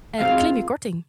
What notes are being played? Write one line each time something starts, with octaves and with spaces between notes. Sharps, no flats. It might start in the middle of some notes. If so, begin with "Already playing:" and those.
D#3 G#3 C4 F4 F5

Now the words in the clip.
En claim je korting.